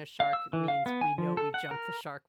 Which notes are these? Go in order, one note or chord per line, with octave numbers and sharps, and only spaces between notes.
F5
E6
E3
F5
B3
G#5
F3
A4
F#5
A#4